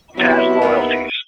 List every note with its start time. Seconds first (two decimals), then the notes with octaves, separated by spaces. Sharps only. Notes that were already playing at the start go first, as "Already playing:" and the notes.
0.17 C3 F#3 B3 E4
0.62 D#2 B3 A#4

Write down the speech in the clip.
patent royalties.